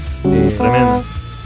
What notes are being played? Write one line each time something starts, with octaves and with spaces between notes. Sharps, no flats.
D3 G3 C#4 F#4
B3